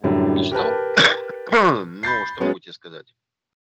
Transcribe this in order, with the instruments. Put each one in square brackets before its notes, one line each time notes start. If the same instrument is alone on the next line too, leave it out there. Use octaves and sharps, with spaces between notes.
[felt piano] F#2 A2 D3 G3
G4 A#4 B4 A5
B5 G6 A6 C7
F#3 G#3 B3 C#4